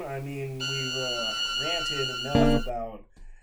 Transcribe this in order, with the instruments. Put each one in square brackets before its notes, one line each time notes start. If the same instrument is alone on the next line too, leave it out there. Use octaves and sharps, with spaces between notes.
[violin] F6 F#6
[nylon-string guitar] C#3 A#3 D4